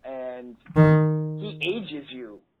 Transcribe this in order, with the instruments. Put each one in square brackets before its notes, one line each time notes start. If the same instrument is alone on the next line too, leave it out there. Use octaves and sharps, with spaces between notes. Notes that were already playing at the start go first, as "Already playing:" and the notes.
[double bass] D#3